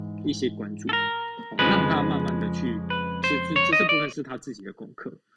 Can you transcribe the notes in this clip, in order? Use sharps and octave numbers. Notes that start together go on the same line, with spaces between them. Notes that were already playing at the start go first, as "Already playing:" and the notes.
Already playing: G#2 E3 G#3
A4
A#4
F2 C#3 F3 G#3 B4
B4
C5
C#5
D#5
D5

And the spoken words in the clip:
一些关注，哦，让他慢慢的去，这这这这部分是他自己的功课，